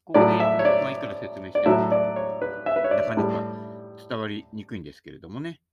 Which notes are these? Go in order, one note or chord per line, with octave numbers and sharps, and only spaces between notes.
A2 F#3 D5
E5
C#5
D5
D5
A2 F#3 E5
D5
C#5
B4
E5
B4
C#5
D5
A2 G3